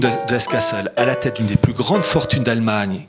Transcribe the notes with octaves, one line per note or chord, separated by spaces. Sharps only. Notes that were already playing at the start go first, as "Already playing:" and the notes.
A#4 C#5 G5
E4 A4 B5
F#4 A4 B4 D5
D#4 B4 C5 D5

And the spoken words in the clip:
de Escassel à la tête d'une des plus grandes fortunes d'Allemagne,